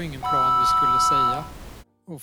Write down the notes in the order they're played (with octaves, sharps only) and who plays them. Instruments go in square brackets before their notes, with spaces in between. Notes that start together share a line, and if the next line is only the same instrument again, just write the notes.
[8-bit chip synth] F#5 B5 E6